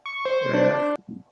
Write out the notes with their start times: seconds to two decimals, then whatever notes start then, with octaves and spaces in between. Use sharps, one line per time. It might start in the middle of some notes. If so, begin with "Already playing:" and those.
0.06 C#6
0.25 C5
0.54 D4
0.73 D4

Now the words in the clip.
é,